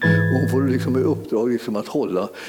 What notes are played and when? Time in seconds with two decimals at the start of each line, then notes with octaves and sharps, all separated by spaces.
0.02 G#2 E3 B4 G#6 A6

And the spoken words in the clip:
Och hon får liksom i uppdrag liksom att hålla